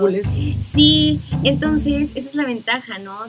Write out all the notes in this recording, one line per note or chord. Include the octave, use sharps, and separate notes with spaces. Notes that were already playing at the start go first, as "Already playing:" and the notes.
G1 D2 G2 B2
E2 A2 C#3 F3
E1 D3 F3 C4
D1 C2 A3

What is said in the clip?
cool eso. Sí, entonces esa es la ventaja, ¿no?